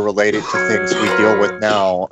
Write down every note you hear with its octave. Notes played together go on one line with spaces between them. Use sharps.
F#3 F6 G#6 C#7
F4 A#4 B4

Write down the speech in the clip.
relate it to things we deal with now.